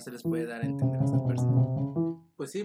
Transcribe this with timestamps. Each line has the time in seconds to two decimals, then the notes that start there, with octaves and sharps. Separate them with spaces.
0.25 E3
0.62 C#3
0.82 C3
1.00 C#3
1.13 C3
1.25 B2
1.38 B2
1.48 C#3
1.57 C3
1.76 C#3
1.96 E3